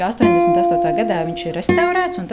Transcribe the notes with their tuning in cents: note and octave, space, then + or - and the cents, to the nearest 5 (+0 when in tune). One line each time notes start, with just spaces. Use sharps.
F4 -15
F4 +40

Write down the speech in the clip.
88. gadā viņš ir restaurēts, un